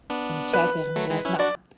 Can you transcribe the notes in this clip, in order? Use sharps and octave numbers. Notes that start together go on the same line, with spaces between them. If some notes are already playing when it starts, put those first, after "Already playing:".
B3 D4
B4
F#3 A3
E3 G#3
C#4 E4
D4 F#4 D5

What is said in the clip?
En ik zei tegen mezelf: Nou,